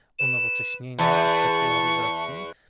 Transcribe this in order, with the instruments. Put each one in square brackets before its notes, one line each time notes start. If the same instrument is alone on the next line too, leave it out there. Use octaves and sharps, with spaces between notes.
[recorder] B4 [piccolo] E7
[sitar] E2 [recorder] A5 [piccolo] C#6